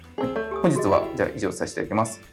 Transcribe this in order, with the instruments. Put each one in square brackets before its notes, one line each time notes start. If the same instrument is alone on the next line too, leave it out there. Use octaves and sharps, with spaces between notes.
[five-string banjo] C4 G#4
[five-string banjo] A3 [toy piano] C#5
[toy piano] G4 G#5 D#6
F#4 G#4 D#5
[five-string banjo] E4 G5